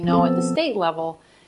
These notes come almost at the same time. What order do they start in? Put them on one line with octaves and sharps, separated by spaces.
F3 C4 A4 B3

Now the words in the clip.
know at the state level